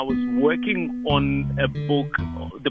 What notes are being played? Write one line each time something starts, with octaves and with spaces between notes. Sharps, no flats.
B3
C#2
D3
E2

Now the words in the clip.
was working on a book, the